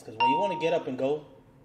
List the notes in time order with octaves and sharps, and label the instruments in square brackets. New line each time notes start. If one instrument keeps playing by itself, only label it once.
[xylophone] A#5